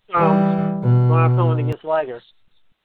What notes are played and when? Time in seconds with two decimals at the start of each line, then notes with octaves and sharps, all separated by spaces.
0.18 E3 G3
0.83 B2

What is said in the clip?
um, Brian Pillman against Liger.